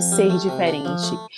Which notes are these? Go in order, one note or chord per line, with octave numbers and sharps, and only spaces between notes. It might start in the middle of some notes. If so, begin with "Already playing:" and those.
Already playing: F2
G3
A3
C3
D4
F3
A3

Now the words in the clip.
ser diferente